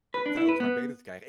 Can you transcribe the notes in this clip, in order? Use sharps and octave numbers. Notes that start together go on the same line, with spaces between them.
B4
D4
E4
B4
B3